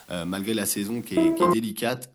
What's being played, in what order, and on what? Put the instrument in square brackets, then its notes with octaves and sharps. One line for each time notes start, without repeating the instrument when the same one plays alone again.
[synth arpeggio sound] E4
[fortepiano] F3 C6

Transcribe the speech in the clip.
malgré la saison qui est, qui est délicate.